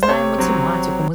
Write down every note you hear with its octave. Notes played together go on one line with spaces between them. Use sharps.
C5
C3 C#5
F#3 C4